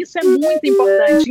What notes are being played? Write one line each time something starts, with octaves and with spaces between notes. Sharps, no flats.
F#4
D#5
G4
D5
D#4